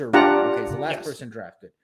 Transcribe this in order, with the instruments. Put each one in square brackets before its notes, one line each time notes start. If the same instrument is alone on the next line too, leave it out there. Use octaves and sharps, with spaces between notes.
[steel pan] D4 F4 G4 D5 F#5 A#5